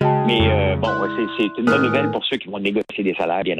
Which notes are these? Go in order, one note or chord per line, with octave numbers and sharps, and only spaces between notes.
C#3 G#3 F#4 G5 A5
F2 C#3
E4 D5 C6 F#6
A2 D#3 B3 A#4 G#5 D#6 F6 F#6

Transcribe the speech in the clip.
Mais euh, bon, c'est une bonne nouvelle pour ceux qui vont négocier des salaires, bien